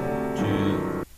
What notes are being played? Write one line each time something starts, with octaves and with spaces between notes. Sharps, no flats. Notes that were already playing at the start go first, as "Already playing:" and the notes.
Already playing: D2 C3 F#3 D4
G1 F#2 D#3 F#3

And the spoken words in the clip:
to